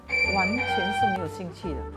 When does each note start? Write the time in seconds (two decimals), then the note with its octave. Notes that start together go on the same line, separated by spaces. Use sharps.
0.10 D7
0.61 G5